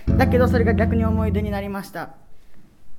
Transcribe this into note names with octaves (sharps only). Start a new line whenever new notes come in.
C2 F2 A2